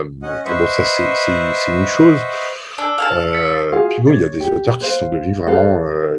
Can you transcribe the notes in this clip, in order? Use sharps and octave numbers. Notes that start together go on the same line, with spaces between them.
C#4 D#5 F#5
B4 C5 D#5 E5 F#5 C#6
D4 E6
F5 G#5 A5
A6 B6 C#7
F4 F#4 G#4 F5
C#5 D5
G4
B4 C5 F5
A4 B4 C5 F5